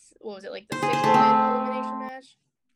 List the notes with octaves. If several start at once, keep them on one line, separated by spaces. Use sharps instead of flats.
C5
G#4
C5
A3
C4